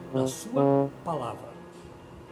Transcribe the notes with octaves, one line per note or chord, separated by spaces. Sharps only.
C3
C#3